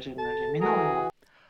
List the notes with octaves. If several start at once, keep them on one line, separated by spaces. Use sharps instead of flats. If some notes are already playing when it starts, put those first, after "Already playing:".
A4 A5
E3 F#4 G#4 A#4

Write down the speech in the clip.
J'aime énormément.